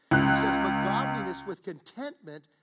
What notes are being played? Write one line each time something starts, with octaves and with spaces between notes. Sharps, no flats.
C#2 F#6